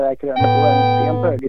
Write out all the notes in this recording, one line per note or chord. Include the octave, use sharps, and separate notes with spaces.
A2 B3 G5 A#6